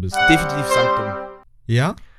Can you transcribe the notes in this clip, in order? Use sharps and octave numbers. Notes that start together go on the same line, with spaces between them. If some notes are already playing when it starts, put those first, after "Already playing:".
G3 C4 G4 F#5
C5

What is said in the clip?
bist? Definitiv Sanctum. Ja?